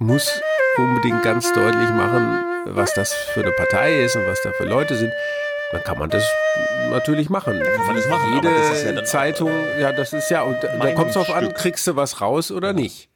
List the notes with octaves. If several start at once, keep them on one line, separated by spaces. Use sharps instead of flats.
D5
D5
D#5
C5
A#4
F4
F4
F4
D#5
D5
D5
D5
C5
D#5
D5
D#5
D5
C5
A#4
C5
A#4
A#4
D#5
D5
D5
D#5